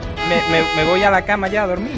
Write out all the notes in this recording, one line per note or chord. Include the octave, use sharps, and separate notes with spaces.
G#4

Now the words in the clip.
Me, me, me voy a la cama ya a dormir.